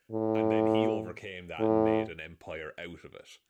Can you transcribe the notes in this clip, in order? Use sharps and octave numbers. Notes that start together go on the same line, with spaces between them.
A2
A2